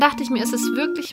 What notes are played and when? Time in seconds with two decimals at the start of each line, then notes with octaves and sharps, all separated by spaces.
0.11 A#3
0.28 A#3
0.45 D4
0.63 F4
0.81 F4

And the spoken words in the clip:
dachte ich mir, ist es wirklich